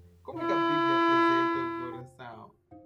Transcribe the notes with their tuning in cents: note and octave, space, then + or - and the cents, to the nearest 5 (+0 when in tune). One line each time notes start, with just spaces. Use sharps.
E4 +30